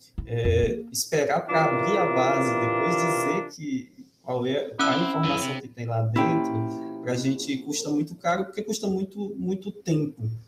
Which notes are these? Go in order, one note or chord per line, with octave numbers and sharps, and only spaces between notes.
E4
F2
A#3
C3 E3 D4 F4 A#4
B3 C#4 D4 E4 E6
C4
F#2 E3
C3
B2 F3 A#3 C#4 E4 G4 G5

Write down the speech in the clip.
é, esperar para abrir a base, depois dizer que qual é qual a informação que tem lá dentro, para a gente custa muito caro, porque custa muito, muito tempo